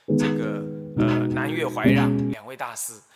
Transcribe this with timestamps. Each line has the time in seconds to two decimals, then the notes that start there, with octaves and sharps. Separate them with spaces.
0.08 D#3 G#3 B3 G#4
0.96 B2 G#3 B3 D#4 F#4
1.84 B2 G#3 C#4